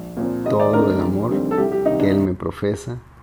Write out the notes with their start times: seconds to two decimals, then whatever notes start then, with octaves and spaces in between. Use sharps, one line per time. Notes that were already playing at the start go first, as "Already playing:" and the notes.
Already playing: A#1
0.17 A#2 F3 C4
0.45 D#2 D#5
0.60 D5
0.73 D3 A3 C4 A#4
1.01 F1
1.29 D#2 D3 G3 C4
1.51 A4
1.58 C2 G4
1.72 G4
1.85 C3 D#3 D#4
1.99 D4